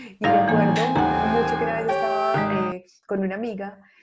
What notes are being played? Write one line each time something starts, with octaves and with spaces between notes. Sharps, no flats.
G#1 A2 G3 F4 F5
E3 A#3 C4 G#5
D#1 A1 D#2 F#5 A#5
G4 C#5 G5
G#1 D#3 G#3 D#5